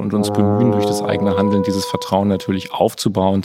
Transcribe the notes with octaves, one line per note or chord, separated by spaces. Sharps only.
G#2
B4